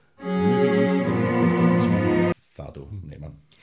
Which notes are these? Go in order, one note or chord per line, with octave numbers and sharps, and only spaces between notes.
F#3 C#4 G#4
A#2 F3 B3
G#2 F3 B3 D#4